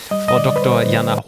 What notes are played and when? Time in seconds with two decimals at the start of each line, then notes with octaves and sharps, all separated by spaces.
0.11 G3 D#5
0.28 D#5
0.36 D3 D5
0.56 B4
0.61 G3 C5
0.86 D3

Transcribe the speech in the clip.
Frau Dr. Jana